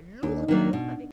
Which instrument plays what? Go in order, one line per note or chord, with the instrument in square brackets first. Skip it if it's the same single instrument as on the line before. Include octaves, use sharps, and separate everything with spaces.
[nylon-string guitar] D#2 [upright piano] D4
[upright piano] D#4
[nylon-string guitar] D#3 F#3 A#3 [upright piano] D4
[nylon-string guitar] B2